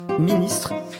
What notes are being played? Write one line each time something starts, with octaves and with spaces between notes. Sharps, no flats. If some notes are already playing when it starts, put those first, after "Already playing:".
Already playing: F3
F4 G4
E4 F#4
D#4 F4
D#4 F4